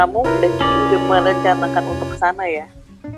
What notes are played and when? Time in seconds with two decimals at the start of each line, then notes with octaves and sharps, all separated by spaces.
0.24 C3 E4 F4 A#4 B4 C#5
0.61 C#4 D5